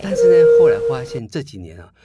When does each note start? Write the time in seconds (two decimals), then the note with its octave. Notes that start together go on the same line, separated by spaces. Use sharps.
0.11 C5
0.17 A#4